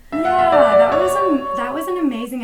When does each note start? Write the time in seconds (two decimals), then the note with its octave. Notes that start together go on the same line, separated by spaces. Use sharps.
0.12 E5
0.25 F#5
0.39 E5
0.52 D5
0.72 D5
0.92 C#5